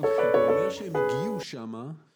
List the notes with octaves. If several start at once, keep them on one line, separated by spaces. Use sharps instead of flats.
A4 C#5
B4 D5
A4 C#5
A4 C#5
G#4 B4